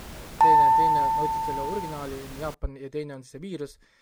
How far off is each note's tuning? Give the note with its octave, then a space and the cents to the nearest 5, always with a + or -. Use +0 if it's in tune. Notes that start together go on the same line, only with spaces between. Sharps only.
A5 +25